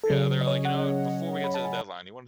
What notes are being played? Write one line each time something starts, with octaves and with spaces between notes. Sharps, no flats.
A4
C#3 F#3 C#4 G#4
D#5
C#5
F#5
B5
A5
G#5